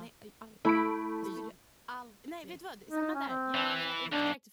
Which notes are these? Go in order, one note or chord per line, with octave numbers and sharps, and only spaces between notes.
A3 E4 B5 D7
D#4
C#4
C4
E3
B1 D4